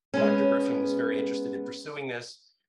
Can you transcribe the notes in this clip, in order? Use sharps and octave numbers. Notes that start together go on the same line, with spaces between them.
G#3 B3 C#4